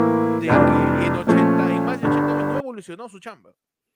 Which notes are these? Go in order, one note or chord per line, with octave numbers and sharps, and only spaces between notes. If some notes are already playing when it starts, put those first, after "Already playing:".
Already playing: A2 E3 A#3 E4
F1 F2 E3 G3 D4
A#2 F3 A3 C#4
G1 G2 D3